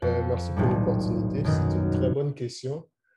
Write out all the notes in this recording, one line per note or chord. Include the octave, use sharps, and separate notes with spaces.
F2
D#1 B1 A2 G3
F#2 B2 D#3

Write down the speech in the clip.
Euh, merci pour l'opportunité. C'est une très bonne question.